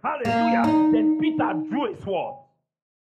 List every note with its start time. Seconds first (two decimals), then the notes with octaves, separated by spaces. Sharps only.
0.25 A#3
0.64 D#4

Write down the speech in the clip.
Hallelujah. Then Peter drew a sword.